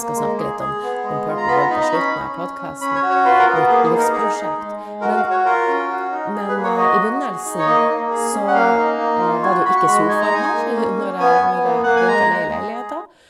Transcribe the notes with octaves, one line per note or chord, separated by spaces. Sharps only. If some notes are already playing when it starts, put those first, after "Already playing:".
Already playing: A#3
G#3
G#4
G#4
B3
G#3
F4
A#5
B3 B5
A#5
D#4 B5
A#5
C#4 B5
C#4
C#4
C#4
C#4 B5
C#5
F#4
C#5
F4 B4
A#4
B3
A#4
A#3 G#4
G#4
D#4
A#4
D#4 G#4
D#4
G#3
G#3
F#4 A#4
F5
F#4
C#5
F4 A#4
C#4
F#4
D#4
G#4
B4
A#3
C#5
F#4 D#5
F#4
G#4
D#4
C#5
A#3 D#5
A#3
G#4
C#4
F#5
A#3 F5
D#4
A#3
F4
F#4 G#5
F#4 B5
C#6
G#3 B5
D#4 G#5
A#5
D#4 G#5
A#3
C#4
C#4
B3 G#5
B3
A#3
A#3 F#5
G#5
G#3 A#5
G#3
G#4
G#4